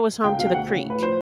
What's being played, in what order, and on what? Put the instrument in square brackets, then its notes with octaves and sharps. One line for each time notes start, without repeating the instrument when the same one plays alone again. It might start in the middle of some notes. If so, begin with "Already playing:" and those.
[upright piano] C#2 G5
B2 F5
G5
D2 F#5
C#3
A2
B4
F3 C5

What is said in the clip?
was home to the Creek